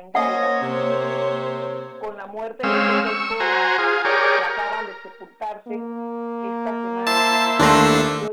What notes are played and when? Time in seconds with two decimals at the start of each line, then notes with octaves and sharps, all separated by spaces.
0.15 A#3 C#4 C5 C#5 D#5 F#5
0.62 C3
2.63 G#3 C4 C#4 F5 E6
3.06 C#6 E6
3.40 F#4 C5 G#5 A#5
3.78 F4 G#4
4.05 G4 G#4 A#4 C#5 D5
4.50 A#4
5.67 A#3
7.07 E4 C5 E5 A5
7.59 D#2 A3 D4 C6 A#6